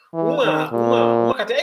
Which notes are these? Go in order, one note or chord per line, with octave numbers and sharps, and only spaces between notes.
E3
D#3
A#2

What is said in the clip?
uma, uma, uma categoria.